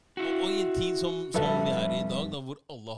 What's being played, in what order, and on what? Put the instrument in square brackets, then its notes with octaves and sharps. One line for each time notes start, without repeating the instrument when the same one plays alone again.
[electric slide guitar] E4 F#4
[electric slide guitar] F2 G3 [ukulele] A4 B4 E5